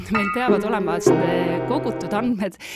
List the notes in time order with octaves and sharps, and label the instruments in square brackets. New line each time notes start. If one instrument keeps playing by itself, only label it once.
[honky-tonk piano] D#6 F6 B6 C#7 E7
G3 G#3
C3 E3 D#4 F#4 A#4